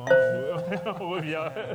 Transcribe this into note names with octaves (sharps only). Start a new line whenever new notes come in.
C5 E5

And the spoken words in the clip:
hein. On, revient,